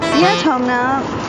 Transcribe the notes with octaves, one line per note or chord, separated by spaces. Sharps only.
E4
A3
F3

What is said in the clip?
Yes, home now,